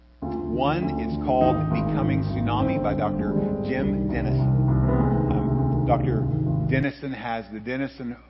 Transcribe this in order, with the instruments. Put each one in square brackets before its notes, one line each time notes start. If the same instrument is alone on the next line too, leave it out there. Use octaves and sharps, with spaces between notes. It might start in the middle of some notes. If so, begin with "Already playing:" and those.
[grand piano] D2 F4
D2
D3
D3
D2
D2
D3
D3
G#1 D#4
D#3
G#1
G#2
G#1
D#3
G#1
G#2
G1 C4
D3
G1
G2
G1 G#3
G3
D3 G#3
G1
G2
C2 G3
D#3
C2
C3
C2
D#3
C2
C3 B3
D2 G#3
D#3
D2
C3
D2
D#3
D2
C3
G#1
D#3
G#1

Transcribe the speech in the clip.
One is called The Coming Tsunami by Dr. Jim Denison. Um, Dr. Denison has the Denison